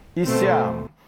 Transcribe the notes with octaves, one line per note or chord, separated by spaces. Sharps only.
B2 A3 C4 C5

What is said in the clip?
и сям.